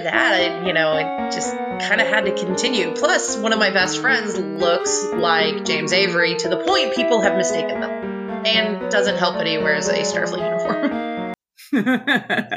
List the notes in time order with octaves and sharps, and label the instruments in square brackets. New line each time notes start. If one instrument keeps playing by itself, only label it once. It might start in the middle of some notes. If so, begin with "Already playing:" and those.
Already playing: [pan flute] F5
[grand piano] E4
G4
D#4
[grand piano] C#4 [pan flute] F#5
[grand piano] A#3
B3
F#3
[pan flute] C#5
[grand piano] C#4 [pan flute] C5
[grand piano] G#3
[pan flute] A4
[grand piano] D4 [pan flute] A#4
[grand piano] B3
F4
C4
[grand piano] G3 [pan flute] A4
[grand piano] D#3
A#3
G3
[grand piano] G4 [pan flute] G#4
[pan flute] A4
G#4
[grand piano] D4
A#3
G3
[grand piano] A#3 [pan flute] F#4
[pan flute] F#4
[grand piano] F3 [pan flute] G4
[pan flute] G#4
B4
[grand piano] A4 [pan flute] A#4
[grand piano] E4
[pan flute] B4
[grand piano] G4 [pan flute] C5
[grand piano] E4 [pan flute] E5
[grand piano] B3
G#3
A#3
G3
[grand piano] A3 [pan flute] F5
[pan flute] E5
[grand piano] F#3 [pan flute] E5
[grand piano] B3 [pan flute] C#5
[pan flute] B4
[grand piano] F#3 [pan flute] C5
[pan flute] C#5
[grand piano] A3 [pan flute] D5
[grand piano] F#3
G#3
F3
[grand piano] G#4 [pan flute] E5
[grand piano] D#4
[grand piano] A#3 [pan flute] F5
[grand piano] F#3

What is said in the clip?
that, I, you know, it just kind of had to continue. Plus, one of my best friends looks like James Avery to the point people have mistaken them. And doesn't help that he wears a Starfleet uniform.